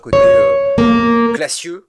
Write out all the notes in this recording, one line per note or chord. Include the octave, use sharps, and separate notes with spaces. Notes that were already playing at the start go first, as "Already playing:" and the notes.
C#5
A#3